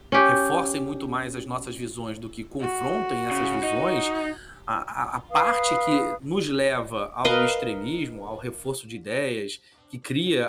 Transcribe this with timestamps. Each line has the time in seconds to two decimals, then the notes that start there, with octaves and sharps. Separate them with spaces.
0.12 C#4 G4
2.60 F#4
3.31 C#3
3.63 D#4
5.31 B4 F5 D#6
7.25 A#4 B4 D#5 F5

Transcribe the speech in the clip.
reforcem muito mais as nossas visões do que confrontem essas visões. A, a, a parte que nos leva ao extremismo ao reforço de ideias que cria